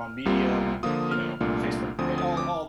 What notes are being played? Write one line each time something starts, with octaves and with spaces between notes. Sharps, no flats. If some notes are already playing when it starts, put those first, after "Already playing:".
Already playing: F6
C2 C3 G3 A#3 F4
D3 F3 A#3 F4 D#6
F6
C2 A#2 A3 D4 F4
D2 D3 F3 C4 D#6
D#6
D6